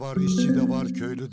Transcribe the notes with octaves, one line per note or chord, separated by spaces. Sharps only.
F#3
F#3
B3
C4